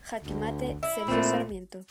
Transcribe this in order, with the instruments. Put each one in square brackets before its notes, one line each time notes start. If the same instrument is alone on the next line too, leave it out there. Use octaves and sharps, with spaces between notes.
[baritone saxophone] D2
[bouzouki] E4
[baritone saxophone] A#2 [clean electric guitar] A3 C4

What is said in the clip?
Jaque mate. Sergio Sarmiento.